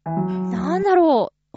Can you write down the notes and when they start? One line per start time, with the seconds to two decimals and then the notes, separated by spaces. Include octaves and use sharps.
0.06 E3
0.17 F#3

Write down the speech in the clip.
なんだろう。